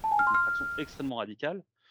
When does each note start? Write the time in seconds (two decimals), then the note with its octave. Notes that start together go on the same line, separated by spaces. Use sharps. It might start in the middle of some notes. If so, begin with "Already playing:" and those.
0.04 A5
0.11 G#5
0.19 F6
0.27 C6
0.34 F6